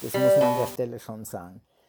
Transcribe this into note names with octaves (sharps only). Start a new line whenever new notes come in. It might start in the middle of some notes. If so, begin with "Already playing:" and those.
G3
B2